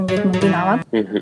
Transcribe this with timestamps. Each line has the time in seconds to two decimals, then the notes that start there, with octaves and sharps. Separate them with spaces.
0.08 F#3
0.16 G#3
0.33 F#3
0.42 E3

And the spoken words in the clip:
ингээд мөнгийг аваад